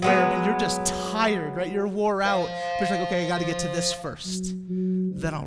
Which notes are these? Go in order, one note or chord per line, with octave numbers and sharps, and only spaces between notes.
F#3 G#3 B3
C5 F5
F#3
F#3
D2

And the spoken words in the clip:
where, man, you're just tired, right? You're wore out, but you're like, okay, I got to get to this first. Then I'll